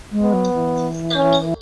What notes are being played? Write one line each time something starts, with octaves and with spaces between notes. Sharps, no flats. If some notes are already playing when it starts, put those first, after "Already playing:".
G#3
B3
F#3
E3
C#4